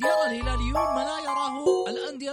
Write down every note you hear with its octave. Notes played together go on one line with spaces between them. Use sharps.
C5 D#5 G#5 B5 A6
G#1 D6
D#5 E5 G#5 A5 C#6 D6
G#5 C6 D6
F#4 A#4 C5